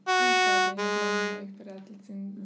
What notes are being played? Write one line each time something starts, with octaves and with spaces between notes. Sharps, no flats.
F#4
G#3